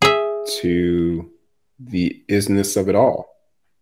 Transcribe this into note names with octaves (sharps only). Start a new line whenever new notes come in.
G#4 E5